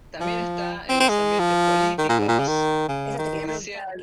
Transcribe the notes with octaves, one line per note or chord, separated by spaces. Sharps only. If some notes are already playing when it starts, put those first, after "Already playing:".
F3
C4
C4
G#3
F3
D#3
A#2
G#2
A#2
C#3
D#3
C#3
D#3
D#3